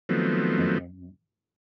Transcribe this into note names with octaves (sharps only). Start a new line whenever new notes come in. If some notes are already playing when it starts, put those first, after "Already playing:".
D#3 F3 F#3 A3 B3 C4